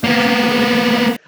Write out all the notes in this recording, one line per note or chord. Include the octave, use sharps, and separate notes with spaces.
A#3 B3